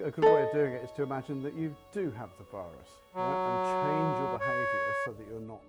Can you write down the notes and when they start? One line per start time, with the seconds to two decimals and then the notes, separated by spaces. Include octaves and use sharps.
0.22 A4 D#5
3.15 F#3
4.40 C#5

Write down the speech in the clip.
a good way of doing it is to imagine that you do have the virus, yeah, and change your behaviour so that you're not